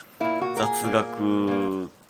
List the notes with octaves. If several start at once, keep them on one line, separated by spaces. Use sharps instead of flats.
A#2 A#3 E4
F#4
A#4
G#4
A#2 A#3
A#2 A#3